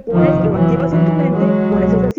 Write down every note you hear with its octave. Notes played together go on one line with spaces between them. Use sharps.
F#1 F2 C3 D#3 F3
E3 F#3
E3 F#3
F#3 G#3
C#2 B2